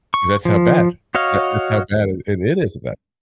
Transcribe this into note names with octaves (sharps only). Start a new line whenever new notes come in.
C#6
F3
F#4 C#5 D#5 F5